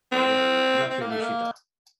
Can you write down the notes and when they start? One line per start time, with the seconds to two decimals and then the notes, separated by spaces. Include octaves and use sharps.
0.12 C4
0.90 C4
1.01 A#3
1.10 A3
1.21 A#3